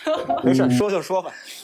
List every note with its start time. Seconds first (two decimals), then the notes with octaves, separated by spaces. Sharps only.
0.17 C5
0.29 F5
0.43 C3
0.64 B2